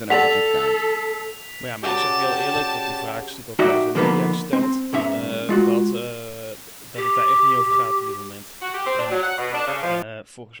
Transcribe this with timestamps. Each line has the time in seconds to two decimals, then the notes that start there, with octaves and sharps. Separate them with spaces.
0.10 A4 D5 D#5 F#5 B6 F7
1.83 C#3 F#4 G4 D5 A5 E7
3.59 D#4 F#4 G4 D5 E5
3.95 D3 F3 A#3 B3 D#4 B4
4.53 C4
4.93 B1 G#2 C#4 E5
5.49 G#3 F4 F#4
6.97 G4
8.62 F#4
8.74 G4
8.86 C4
8.99 D4
9.11 F#3
9.23 F#5
9.38 B2
9.54 D4
9.67 C#3
9.82 F3